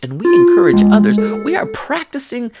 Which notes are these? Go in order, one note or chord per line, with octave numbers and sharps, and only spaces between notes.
F4
G#3
A4